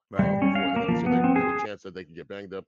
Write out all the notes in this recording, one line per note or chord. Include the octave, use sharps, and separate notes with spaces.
G3
C#4
F5
A#3
F3
B3
C4
G#4